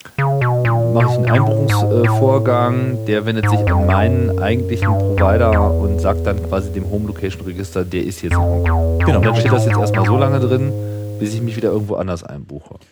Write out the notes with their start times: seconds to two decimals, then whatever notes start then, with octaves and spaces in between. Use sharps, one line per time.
0.18 C#3
0.41 B2
0.65 A#2
1.00 B2
1.27 A#2
1.35 A2
1.70 G#2
2.04 A2
3.43 G#2
3.67 F2
3.90 F#2
4.82 G2
5.18 F2
5.52 E2
8.31 F2
8.66 E2
9.00 F2
9.23 A#2
9.46 A2
9.70 G#2
9.94 A2
10.04 G#2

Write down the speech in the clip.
mache ich einen Einbuchungsvorgang, der wendet sich an meinen eigentlichen Provider und sagt dann quasi dem Home Location Register, der ist jetzt in Hongkong. genau. und dann steht richtig. das jetzt erstmal so lange drin, bis ich mich wieder irgendwo anders einbuche.